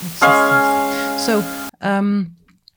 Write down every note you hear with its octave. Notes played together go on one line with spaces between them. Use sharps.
G#3 C#4 F5 G#5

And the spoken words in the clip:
Existence. So, um,